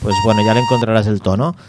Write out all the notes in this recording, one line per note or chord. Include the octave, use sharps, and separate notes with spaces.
A#5
A#5